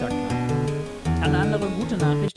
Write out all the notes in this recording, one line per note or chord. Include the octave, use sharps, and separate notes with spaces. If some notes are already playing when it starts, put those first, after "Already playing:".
Already playing: B3
D4
B2
D3
G#3
C#4
E2
D3
G#3
C#4
E2
D3